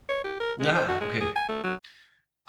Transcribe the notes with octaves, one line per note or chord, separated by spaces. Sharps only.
C#5
G4
A#4
G#3
C5
F#4
G#3
G#4
G#5
A3
F#3